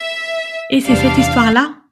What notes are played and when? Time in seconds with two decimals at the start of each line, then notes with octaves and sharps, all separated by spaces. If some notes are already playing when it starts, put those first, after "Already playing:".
Already playing: E5
0.87 E2 C3 G3 D4 F5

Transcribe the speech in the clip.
Et c'est cette histoire-là